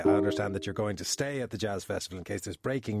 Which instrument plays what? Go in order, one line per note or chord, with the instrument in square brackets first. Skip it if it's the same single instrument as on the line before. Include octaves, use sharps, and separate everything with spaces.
[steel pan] D#4 G4